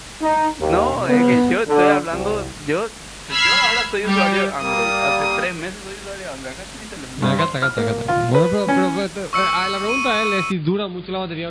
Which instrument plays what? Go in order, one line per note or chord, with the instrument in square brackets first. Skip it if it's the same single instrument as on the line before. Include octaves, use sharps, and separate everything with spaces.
[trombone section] D#4
D#2
B3
D3
C2
[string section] B5 E6 F6 G#6 B6 C7
G3 G4
[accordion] G3 A#3 [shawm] D#6
[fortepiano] G2
C5
F6
A#3
F4
B4
C#4
[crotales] C#6 E6 C#7
D#7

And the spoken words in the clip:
No, es que yo estoy hablando, yo yo ahora soy usuario de Android. Hace tres meses soy usuario de Android. Acá está mi teléfono. Acá está, acá está, acá está. Bueno, pero, pero, pero, eh, ah, la pregunta es si dura mucho la batería o